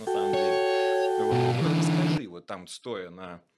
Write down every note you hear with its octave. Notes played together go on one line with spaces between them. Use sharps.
F#4 A4 G5
C#5
B2 F4
D3 E3